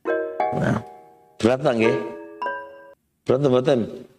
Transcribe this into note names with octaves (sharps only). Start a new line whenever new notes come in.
E4 F#4 A#4 C#5 D#5
G4 D#5 F#5 G#5
E4 G#4 D5 A#5
C#5 B5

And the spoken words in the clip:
Nah, berat nggak Berat? Berat ya?